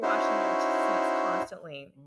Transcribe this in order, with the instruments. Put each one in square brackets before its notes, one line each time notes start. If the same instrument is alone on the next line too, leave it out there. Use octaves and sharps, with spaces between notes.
[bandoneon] C#4 D#4 E4 F#4 C5